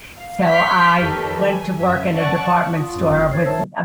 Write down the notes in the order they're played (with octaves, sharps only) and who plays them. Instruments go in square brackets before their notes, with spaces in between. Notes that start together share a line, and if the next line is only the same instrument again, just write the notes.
[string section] F5
C#6 D6 F6 G6 B6 C7
F2 D#3 G4 A4 B4 C#5
G#5
F#2 E5
C#5 D5 F#5 A5 C#6
[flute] F4 [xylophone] D#6
[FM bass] F#2
G1
[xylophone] C5 A6 C7 [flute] C#5
[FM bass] D#3 [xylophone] E5 E6 [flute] A5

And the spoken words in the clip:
So I went to work in a department store with